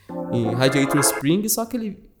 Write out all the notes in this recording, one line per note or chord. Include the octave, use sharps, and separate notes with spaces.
F3 C4 D4
F3 B3 C#4 F4 F#4
E4 G#4 C5 D5 F5
E4 G#4 A4 C5 C#5 F5